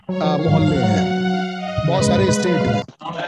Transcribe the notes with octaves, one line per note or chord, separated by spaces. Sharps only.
F#3 C#5
F3
D#3 F5
F#3
F3 F#5
F#3
F5
D#5
C#3 B4
G#3
G#3
F#3 F5
G#3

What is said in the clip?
मोहल्ले हैं। बहुत सारे स्टेट हैं।